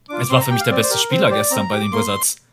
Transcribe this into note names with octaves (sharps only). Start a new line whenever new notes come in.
D4 F4 D6
C4 C6
A#5
G4 G5
F5
C4 D5
C5
G4 A#4
C4 C5
G4 D5
C4 A#5
G4 D6
A#3 C6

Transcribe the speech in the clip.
es war für mich der beste Spieler gestern bei den Wizards.